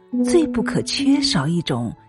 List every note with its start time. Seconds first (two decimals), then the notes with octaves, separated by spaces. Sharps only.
0.13 B3
0.99 C#4